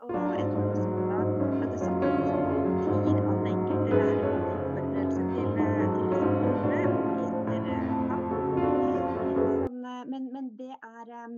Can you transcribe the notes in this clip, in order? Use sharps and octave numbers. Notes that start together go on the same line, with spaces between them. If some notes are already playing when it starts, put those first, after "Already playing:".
F4
F#3 D4 F#4
G#2
G#2
F#3
F#3
G#2
F#2 C#4
F#2
F#3 C#4 F4
D3 C#4 F4
C#4 F4
F#2 D4
C#4 F4
F#2
F4 G#4
F#3
G#2
G#2
F#3
F#3
G#2
F#2 G#4 B4
F#2
A4 C#5
F3
C#3
F#2
F#2
F#3
G#2
G#2
F#3 F#4 A4
F#3
C#4 F4
G#2
F3 B3 D4
A2 D4 F#4
A2 C#4 F4
F3
F3
A2
F2
F2
F3
C#3 F#4 A4
F2 F4
D4 F#4
F2
F3 C#4 F4
F#2 F#4 A4
F#2 G#4 B4